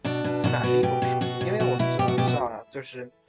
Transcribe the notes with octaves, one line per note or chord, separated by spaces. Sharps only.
B2 D4
B2
B2 F#4
B2
B2 G4
B2
B2 F#4
B2
B2 F#4
B2 E4
B2 G4
F#4
B2 G4
F#4